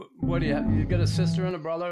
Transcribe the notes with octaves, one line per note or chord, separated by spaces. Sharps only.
E1 C#3 C4
A3 D4
F#1 G2 C#3
F2 G#2 D#3
E3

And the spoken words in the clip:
what do you have? You got a sister and a brother?